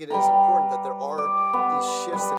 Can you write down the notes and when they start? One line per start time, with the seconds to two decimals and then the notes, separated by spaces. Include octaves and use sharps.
0.10 G3 B4 G5 A#5
1.18 D5
1.53 B3
2.13 G3 B4